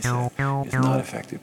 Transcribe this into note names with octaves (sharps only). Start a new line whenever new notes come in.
B2
C#3
C3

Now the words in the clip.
said, is not affected